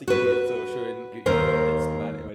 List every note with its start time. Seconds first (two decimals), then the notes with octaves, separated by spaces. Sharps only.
0.08 F#4 B4
1.26 D#2 A#4 C5